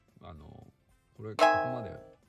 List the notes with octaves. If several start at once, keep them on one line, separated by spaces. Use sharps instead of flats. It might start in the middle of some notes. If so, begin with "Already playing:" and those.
D#3 C4 E5 G#5